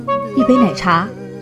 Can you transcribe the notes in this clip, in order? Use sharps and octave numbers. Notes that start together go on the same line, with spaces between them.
C#5
D#5
C#5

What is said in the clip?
一杯奶茶。